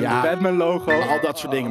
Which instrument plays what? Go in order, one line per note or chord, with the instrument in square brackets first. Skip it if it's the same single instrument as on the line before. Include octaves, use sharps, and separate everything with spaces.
[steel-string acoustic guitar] F#4
[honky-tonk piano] A#2 A6 B6